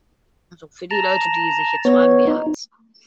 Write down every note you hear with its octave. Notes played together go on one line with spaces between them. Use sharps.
A5 A#5
B3 C#5
D#4